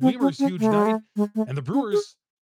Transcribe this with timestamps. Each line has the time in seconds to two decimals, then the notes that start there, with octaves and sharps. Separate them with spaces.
0.01 C4
0.20 C#4
0.39 C#4
0.59 A3
0.71 G#3
0.86 A3
1.16 G#3
1.35 A3
1.73 C#4
1.92 G#4